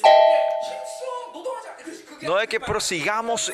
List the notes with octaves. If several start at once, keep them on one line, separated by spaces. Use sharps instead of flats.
D#5 E5 G5 A5